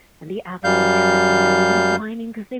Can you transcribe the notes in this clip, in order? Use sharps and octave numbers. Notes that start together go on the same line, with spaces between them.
F#2 G3 F5 G6